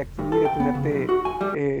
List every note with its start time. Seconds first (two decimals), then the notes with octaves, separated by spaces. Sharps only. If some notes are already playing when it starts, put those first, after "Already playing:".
0.19 G2
0.32 A4
0.45 G5
0.60 B3
0.75 C#3
0.91 B1
1.09 F#4
1.25 G#5
1.41 G3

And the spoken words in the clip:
aquí, de tenerte eh,